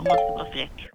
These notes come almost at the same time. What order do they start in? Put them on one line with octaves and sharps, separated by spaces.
C#5 F5 A4 G5